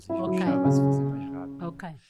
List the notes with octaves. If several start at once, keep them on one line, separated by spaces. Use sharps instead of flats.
E4
F#3
C#4
C#3